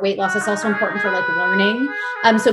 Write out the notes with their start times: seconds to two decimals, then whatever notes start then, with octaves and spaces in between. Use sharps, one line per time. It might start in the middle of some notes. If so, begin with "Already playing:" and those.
0.21 F#4
0.42 D#4
0.63 C#4
0.73 G#4
0.84 D#4
0.94 G#4
1.04 B4
1.89 G#4
2.02 B4
2.16 G#4
2.31 B4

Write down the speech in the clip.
weight loss, it's also important for like learning. Um, so